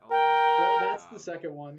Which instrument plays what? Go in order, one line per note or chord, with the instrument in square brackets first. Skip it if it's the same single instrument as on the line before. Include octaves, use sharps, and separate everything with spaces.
[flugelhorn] A#4 [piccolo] G5